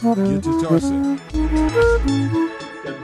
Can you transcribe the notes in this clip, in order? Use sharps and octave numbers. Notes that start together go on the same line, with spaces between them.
A#3
G3
E4
E3
C#4
D#4
D#4
A#4
C#4
E4